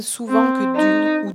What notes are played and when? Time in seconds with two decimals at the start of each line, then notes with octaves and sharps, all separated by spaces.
0.29 C4
0.76 D#4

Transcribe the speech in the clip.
souvent que d'une ou